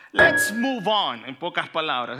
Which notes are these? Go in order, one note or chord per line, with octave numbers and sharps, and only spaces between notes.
G#6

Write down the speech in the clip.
Let's move on, en pocas palabras.